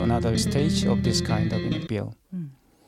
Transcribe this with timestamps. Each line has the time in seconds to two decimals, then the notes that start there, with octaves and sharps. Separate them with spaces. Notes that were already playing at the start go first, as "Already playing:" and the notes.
Already playing: E1 E2 B2 F3
0.35 A3
0.46 G#3
0.58 G3
0.82 G3
1.05 F3
1.29 E3
1.52 F3
1.71 D#3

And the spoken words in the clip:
another stage of this kind of you know bill.